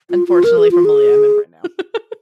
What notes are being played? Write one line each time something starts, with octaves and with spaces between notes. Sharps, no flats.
F4
F4
A#4
G#4
F4
G#4